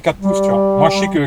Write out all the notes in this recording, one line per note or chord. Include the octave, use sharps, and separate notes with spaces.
G3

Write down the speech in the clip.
4 pouces, tu vois. Moi, je sais que